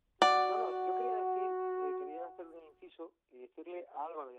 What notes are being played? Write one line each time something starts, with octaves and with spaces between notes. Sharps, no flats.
F#4 D5 F#5